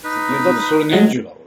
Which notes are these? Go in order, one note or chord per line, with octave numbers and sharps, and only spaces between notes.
D#4 B4
F#3 G#3